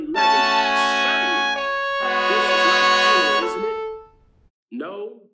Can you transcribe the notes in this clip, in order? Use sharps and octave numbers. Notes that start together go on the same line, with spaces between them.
A3 C#4 F#4 A5
G#5
C#5
G#3 B3 F#4
C#5
A4